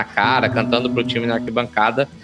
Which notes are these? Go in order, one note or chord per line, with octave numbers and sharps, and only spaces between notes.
C3
C3
B2
C3
B2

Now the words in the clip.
a cara, cantando pro time na arquibancada.